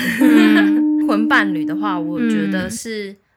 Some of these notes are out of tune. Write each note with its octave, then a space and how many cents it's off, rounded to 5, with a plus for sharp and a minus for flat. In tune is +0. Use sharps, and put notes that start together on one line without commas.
D#4 -45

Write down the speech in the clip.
灵魂伴侣的话，我觉得是、嗯、